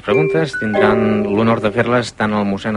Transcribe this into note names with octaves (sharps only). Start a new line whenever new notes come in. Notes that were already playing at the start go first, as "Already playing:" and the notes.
G4 D7
F#6
F#4 G4 D5 D#5 G5